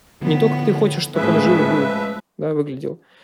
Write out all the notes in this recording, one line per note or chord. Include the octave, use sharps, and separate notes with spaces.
A2 D3 F3 B3
A2 C#3 F3 G#3 B4 E5